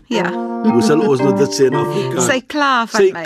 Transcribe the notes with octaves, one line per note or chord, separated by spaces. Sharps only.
F3 F4 C5 A#5
A#3
A#3
A#4 G5 A#5 D6
G3 D4 G4 D5 A#5
D3 F4 D5 A#5 D6
D3
C3
F3